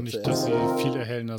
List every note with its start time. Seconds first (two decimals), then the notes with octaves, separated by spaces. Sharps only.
0.24 C3 D#3 G#3 F4 C5
0.40 C5
0.48 A#4
0.57 D#3 C4 F4